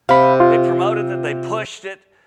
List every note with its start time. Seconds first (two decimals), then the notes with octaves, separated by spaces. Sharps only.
0.09 C3 F5 B5
0.40 F4